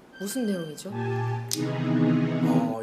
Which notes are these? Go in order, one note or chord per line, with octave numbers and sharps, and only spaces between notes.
G6
A#2 G4 G#5 A5
C3 D#3 E3 B3 D#4 G#4